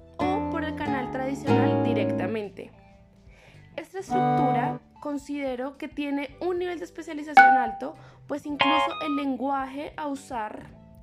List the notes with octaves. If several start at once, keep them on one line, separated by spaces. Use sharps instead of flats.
F2 D4
D2 G#4
A2 G#3 C#4 D#4 F#4 A#4
D3 B3 F#5
G5 F#6
C#5 F5 G#5 A#5 C6
D#6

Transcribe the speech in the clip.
o por el canal tradicional directamente. Esta estructura considero que tiene un nivel de especialización alto, pues incluso el lenguaje a usar